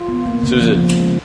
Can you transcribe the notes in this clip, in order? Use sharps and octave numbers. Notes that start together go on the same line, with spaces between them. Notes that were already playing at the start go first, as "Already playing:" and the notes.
Already playing: F4
B3
A#3
C#3
F3
C#3
G#3